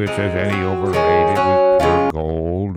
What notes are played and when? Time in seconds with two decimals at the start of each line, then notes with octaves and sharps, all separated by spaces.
0.06 F3 G#3 C4 D#4
0.50 F#3 C4 F#4
0.93 D#3 G#3 C#4 G#4
1.35 F#3 C#4 F#4
1.80 C#3 G#3 C#4 F4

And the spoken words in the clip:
it says, and he overlaid it with pure gold